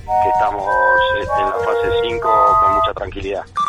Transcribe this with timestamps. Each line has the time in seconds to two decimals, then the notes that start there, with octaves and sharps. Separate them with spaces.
0.08 D#5 F#5 A#5
0.65 C5 B5 G6
1.28 D5 D#5 G#5 C#6
1.52 A#4 B4 F5
2.22 E5 A5 C6 D#6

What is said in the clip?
que estamos este, en la fase 5 con mucha tranquilidad.